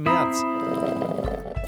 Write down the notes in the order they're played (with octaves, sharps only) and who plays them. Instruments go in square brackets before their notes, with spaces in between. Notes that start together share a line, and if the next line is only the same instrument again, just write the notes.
[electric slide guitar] C4 E4 [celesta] A#5 B5 D#6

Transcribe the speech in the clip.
März.